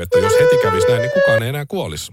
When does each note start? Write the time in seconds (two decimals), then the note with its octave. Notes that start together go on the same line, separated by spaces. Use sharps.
0.12 B4
0.22 A4
0.32 B4
0.63 A4
0.80 B4
0.97 D5
1.14 C#5